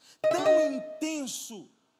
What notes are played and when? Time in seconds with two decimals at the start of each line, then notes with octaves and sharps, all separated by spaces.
0.24 D#5
0.31 E5
0.38 D4
0.46 D#5